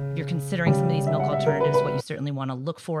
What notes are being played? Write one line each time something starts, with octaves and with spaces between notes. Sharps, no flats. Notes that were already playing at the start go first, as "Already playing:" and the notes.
Already playing: C#3
C#3 G3
E5
F#5
E5
A#4
B4
B4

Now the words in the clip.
If you're considering some of these milk alternatives, what you certainly want to look for